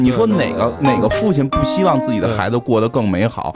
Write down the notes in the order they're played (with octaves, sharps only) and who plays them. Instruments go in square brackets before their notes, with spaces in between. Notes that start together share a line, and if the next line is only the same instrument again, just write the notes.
[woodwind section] E2 [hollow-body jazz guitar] A#3 C5 C6
[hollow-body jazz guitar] B3 A#4 [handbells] G#5 C6
[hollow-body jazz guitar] G4 D5 [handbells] D#5
[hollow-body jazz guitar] C4 [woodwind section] D#4 [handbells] D6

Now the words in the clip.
你说哪个哪个父亲不希望自己的孩子过得更美好？